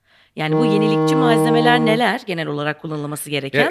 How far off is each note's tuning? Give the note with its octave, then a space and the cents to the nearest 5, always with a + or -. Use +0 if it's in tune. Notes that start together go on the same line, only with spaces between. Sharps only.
D#3 +15